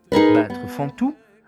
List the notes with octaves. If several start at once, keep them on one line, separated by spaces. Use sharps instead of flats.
D#4 G#4 A#4 B4
B3